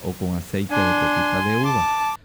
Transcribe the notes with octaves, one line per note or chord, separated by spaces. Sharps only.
D4 G#5 C6
A5 D6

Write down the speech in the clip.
o con aceite de pepita de uva.